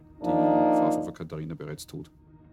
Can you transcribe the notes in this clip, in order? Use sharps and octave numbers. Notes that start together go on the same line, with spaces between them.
F3 A#3 D4 D#4